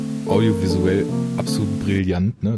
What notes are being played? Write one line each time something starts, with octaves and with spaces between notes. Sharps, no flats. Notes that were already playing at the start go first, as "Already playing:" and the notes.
Already playing: D3 A3 C4
A4
E3 A3 C4 A#4
E3 A#3 D4 A4
C3 F3 A#3
D3 A3 C4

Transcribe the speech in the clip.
audiovisuell absolut brillant, ne?